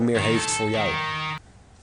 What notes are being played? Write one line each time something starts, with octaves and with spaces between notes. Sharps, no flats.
D#3
A4
D#3